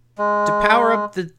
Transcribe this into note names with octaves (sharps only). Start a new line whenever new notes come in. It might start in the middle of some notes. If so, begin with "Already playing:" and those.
G#3